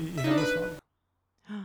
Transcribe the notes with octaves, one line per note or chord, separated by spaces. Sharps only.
E5
D#4
D4
B4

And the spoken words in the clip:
i, i, i hennes fall.